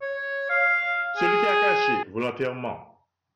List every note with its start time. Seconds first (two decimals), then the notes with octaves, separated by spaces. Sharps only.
0.02 C#5
0.50 F5
1.17 G#4